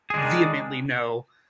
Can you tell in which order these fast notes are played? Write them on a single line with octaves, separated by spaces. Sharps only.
G#4 G#3 D4 D#3